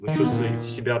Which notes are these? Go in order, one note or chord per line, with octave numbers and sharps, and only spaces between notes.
D#3
D#4
B3
A#2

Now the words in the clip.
Вы чувствуете себя